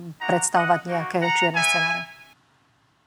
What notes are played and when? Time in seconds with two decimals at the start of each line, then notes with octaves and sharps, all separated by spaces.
0.20 A#3 D#4 F#4 F#5 A#5
0.54 D#5 F#5
0.87 A#3 D#4 F#4
1.21 F#5 A#5
1.54 B3 F#4 E5 G#5